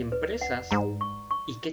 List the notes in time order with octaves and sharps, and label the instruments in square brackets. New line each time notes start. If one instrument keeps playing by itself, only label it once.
[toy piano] B4
F#5
[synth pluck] G#2 [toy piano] A#5
[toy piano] C#6
C#6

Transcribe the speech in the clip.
empresas y qué